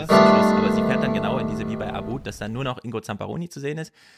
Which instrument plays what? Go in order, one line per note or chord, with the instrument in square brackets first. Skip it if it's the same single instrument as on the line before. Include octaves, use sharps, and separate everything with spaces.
[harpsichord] D#3 G3 A3 B3 D4 F4